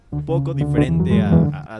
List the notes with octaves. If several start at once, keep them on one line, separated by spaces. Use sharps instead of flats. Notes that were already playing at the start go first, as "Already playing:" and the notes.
D2 D3
C#3
D2 D3
D2 D3
E2 E3
F#2 F#3
G#2 G#3
E2 E3
D3